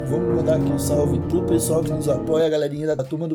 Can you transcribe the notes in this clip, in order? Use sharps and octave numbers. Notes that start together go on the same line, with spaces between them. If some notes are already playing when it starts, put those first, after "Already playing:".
Already playing: C2 D5
A#2 F3 A#3
C#2
C#3 F#3
F1 D5
D#2 D3 F3
B1
A#2 F#3 A#3
E1 D5
D#2 D3
E2 D#5
C3 E3 A3 D#5